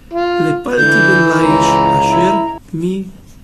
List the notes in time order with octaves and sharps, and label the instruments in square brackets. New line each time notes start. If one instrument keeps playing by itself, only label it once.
[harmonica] F4
[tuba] D3 [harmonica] E3 [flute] G6
[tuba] C#2 [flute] A#5
[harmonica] E4